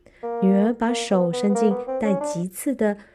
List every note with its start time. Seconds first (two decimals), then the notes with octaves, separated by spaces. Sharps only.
0.23 A#3
0.89 A#3
1.11 B3
1.33 B3
1.48 B3
1.55 A#3
1.70 B3
1.87 C4
2.04 C#4
2.21 D4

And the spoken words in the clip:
女儿把手伸进带棘刺的